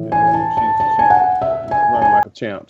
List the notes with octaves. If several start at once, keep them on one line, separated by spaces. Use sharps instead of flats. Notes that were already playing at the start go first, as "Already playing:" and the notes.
Already playing: A2 E3
G#5
A5
A5
A5
G#5
F#5
E5
G#5
A5
G#5